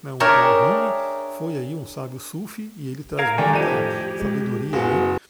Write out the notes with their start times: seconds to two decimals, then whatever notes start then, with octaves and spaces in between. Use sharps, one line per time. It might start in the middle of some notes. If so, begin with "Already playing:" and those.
0.20 D4 G#4 A#4 C#5 E5 G5
3.19 A#4 F5 A#5 G#6
3.38 D#3 A3 D4 G4 G#5 A#5
3.53 F2 D#4 G4 A4 D#7
3.74 A2
4.20 G#3
4.73 F#1 B3 F#4 G#4